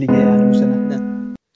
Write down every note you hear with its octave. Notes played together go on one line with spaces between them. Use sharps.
G#3 B3